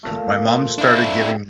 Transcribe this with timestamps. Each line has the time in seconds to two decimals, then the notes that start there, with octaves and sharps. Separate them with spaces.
0.03 A#2 A3
0.45 A4 C5
0.78 D4 E4 F5
1.19 G3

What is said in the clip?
My mom started giving